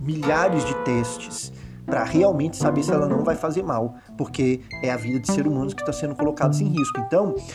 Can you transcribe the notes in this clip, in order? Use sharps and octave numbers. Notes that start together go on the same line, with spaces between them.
B2 F3 G#3 A#3 A4 B4
C4 E4
C4
D3 D#3 B3 D#4 F4
F#3 F#4 C#5
A3 B3
C7
G3
D5
D4
D3
D#6
G4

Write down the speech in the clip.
milhares de testes para realmente saber se ela não vai fazer mal, porque é a vida de seres humanos que está sendo colocados em risco. Então,